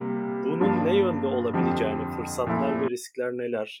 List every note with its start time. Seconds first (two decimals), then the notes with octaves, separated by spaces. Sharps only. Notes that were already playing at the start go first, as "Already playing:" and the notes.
Already playing: C3 G3 A#3
0.61 G2 F3 A#3 D4 F4
1.53 F2 D3 F3 C4 G4
2.47 A#2 F3 A3 E4